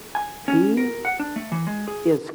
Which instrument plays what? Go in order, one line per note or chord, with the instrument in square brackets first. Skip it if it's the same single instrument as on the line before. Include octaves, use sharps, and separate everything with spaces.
[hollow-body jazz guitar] G#5
C#4
A#4
F#5
D4
A3
E3
G#3
G#4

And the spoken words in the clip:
he is